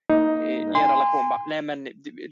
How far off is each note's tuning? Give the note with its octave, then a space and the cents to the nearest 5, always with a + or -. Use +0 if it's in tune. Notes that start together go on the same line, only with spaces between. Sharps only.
A#3 +0 D#4 +10
G#5 -35 C6 -20